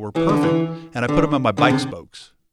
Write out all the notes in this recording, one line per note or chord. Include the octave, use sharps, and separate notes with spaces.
E3
D3
E3
D3
D3
C3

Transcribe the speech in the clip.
were perfect, and I put them on my bike spokes,